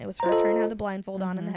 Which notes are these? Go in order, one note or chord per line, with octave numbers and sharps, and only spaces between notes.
F4 A4 C5 D#5 A#5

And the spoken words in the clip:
It was her turn to have the blindfold on and the Mhm.